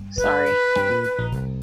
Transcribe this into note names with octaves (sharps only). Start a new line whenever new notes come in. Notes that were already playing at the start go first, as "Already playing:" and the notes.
B4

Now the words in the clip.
Sorry.